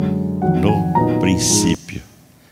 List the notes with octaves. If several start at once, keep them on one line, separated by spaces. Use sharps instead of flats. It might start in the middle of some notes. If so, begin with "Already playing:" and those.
Already playing: F#2 D3 G#3 D#5
F2 D#3 F#3 F#5
G#5
A#2 F#3 B3 D#4 A#5
G#2 F3 G#3 D#4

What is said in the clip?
No princípio,